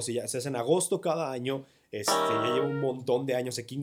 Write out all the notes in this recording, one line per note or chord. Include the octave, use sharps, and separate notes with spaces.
D#3 G3 C#4 A#4 E5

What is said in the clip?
se hace en agosto cada año, este, ya lleva un montón de años, aquí en